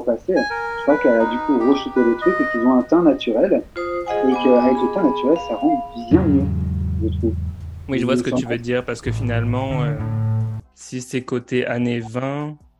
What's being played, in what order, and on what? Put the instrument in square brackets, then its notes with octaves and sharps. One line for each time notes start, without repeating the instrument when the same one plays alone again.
[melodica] G#5
A#4
B4
D#4
G4
B4
D#5
[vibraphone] F4 C5 D#6
G#4 D#5 F#5 G#5
B3 G#5 D6
G#4 B5
F5
[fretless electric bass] E2 G#2 C#3 F#3
[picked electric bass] A1
D3
A2